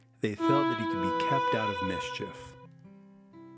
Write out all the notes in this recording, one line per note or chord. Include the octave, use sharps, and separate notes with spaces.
E4
B4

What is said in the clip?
they felt that he could be kept out of mischief.